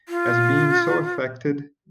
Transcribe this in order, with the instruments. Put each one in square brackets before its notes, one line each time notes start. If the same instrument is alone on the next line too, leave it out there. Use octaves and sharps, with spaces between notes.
[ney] F4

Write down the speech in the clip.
as being so affected